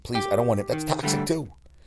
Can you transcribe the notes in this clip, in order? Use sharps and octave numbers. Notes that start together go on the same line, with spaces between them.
G4
D#3
D3 G3 A3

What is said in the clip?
Please, I don't want him. That's toxic too.